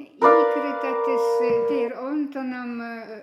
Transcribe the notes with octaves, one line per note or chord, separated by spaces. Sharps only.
A#4 B4 D5 F5